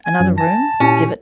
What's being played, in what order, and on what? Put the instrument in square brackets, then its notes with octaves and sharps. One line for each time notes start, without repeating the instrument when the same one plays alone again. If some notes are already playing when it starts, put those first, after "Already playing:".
[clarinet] G#5
[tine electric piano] F#2 F3 F#3
[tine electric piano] G#5 A#6 [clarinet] A5
[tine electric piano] A#2 E4 G4 [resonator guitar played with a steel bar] C#4